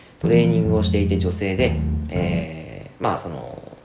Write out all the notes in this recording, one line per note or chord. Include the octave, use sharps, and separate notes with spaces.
E3 F3 G#3 C4
F2 G#2
D#2 F#3 A3
G1 F3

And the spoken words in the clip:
トレーニングをしていて女性で、えー、まあその